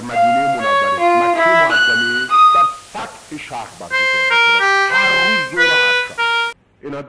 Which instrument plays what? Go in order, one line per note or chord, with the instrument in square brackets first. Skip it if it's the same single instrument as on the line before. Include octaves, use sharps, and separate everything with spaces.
[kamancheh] F5
C#5
F4
E4
F#6
D#6
[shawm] C5
A#4
G4
C5
B4
A#4